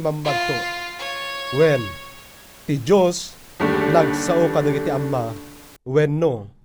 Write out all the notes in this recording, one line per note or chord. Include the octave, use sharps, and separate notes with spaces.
F4
C#5
D#2 D3 G3 A3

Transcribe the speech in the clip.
mamadto. Wen, ti Diyos nagsao kadagiti amma, wenno